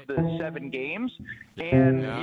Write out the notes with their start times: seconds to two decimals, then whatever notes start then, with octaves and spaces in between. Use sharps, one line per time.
0.17 E3
1.72 C3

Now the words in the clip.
of the seven games, and Yeah.